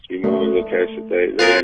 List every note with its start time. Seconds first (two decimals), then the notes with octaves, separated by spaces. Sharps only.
0.24 A3
1.39 F4 G#4 A#4 F#6 A6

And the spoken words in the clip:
to be more the case that they, they're